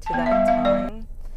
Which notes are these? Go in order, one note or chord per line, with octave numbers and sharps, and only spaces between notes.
A5
B3 G5
E5
G3 F5
B3 F5
G3 D5